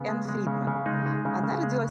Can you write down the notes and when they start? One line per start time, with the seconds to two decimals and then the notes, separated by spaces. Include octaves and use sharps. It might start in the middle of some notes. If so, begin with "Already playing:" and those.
Already playing: C#3 B3
0.09 G#3
0.29 G#3
0.47 C#3
0.67 C#3
0.86 G#3 D#4
1.06 G#3
1.25 C#3
1.43 C#3
1.63 G#3